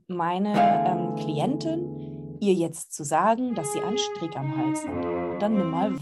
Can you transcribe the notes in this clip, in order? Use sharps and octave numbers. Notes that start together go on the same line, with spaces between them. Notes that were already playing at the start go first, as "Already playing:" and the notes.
E2 D3 E3 A3 G#4 F5
G#4
D#4
F2
C4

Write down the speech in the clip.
meine ähm, Klientin, ihr jetzt zu sagen, dass sie einen Strick am Hals hat. Und dann nimm mal